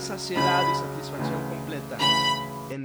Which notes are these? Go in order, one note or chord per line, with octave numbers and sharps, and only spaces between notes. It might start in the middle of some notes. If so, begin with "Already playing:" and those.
Already playing: C#2 C#3 F#3
C#2 C#3 F#3 B5
D2 C#3 E3
D2 C#3 E3 B5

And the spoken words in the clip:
saciedad y satisfacción completa en